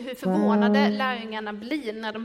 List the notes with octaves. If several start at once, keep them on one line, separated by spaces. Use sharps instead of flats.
F#3
G#3